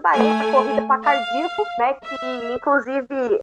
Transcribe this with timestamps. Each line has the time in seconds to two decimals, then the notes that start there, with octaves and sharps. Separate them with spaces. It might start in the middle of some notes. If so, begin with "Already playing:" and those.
0.12 A3 G#5
1.05 F5
2.03 E5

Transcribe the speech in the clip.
Bahrein, essa corrida para cardíaco, né, que inclusive